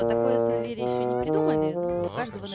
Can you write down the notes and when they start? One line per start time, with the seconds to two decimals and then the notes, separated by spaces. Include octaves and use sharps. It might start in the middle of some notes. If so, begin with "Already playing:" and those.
Already playing: A#2
0.79 B2
1.25 D#3
1.73 F3